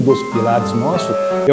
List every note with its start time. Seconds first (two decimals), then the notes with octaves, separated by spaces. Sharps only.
0.09 C4 C6
0.31 G#2 G3 D#6
0.60 A4
0.74 C#6
0.93 G4 A4 C#5 D#5 E5
1.30 F#3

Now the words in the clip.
dos pilares nossos é